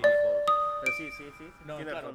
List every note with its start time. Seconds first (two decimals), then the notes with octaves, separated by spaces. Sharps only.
0.04 D5
0.48 D#6
0.86 D7